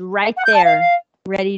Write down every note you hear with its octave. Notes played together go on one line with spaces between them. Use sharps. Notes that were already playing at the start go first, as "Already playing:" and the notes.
F#5
G6
A5
F5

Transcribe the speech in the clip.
right there, ready